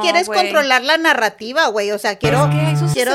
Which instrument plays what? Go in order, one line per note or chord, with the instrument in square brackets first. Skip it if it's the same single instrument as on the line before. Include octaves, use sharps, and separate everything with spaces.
[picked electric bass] D3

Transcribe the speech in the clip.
quieres controlar la narrativa, güey. O sea, quiero, es que hay sus quiero